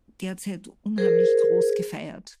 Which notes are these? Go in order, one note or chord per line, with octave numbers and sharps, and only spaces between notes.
G#4 A#4 C5